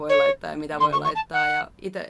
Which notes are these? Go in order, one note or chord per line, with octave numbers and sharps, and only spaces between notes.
C#5
C6
C#6
C#6
A5
F#5